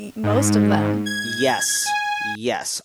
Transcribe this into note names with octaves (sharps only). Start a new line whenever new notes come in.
G#2
G#6
G#5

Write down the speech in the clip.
Most of them. Yes. Yes.